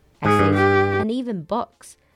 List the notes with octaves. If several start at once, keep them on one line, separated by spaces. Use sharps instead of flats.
G#2 G#4
G2
G4